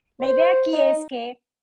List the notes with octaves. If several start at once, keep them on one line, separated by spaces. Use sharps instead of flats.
C5
D#4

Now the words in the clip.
la idea aquí es que